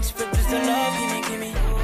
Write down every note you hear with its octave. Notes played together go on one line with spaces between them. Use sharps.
G4
B3 C4 D5 D#5 A#5 D6
F3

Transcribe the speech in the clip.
petit peu plus de love, gimme, gimme.